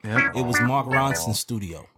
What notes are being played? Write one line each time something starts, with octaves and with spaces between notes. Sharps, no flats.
E2 C#4 E4
E2
E3 D4 F#4
C#3
E2 A4 C#5
E2 B4 D5